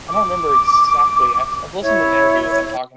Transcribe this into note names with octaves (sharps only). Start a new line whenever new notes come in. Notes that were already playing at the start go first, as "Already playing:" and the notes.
D6
E4 C#5